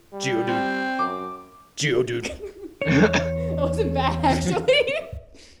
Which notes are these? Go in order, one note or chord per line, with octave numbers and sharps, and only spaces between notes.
G3
C4
F#2 D6
E2 C#5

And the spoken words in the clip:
Geodude. Geodude. that wasn't bad actually.